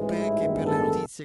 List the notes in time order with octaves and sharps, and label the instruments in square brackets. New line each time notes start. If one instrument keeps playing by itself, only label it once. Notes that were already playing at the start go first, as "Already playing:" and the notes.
Already playing: [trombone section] A1 G#2 E3 G#3
E4
A1 G2 D#3 G#3 B3
A4